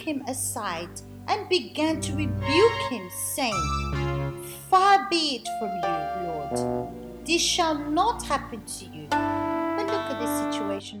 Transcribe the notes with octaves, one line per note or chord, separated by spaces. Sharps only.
B1 G2 G3
C#5 A#5 C6
C#2 D6 E6
C#3 F4
F5
G4 D5
B2
D4 E4 A5
A3
D4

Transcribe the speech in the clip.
him aside and began to rebuke him, saying, Far be it from you, Lord. This shall not happen to you. But look at this situation,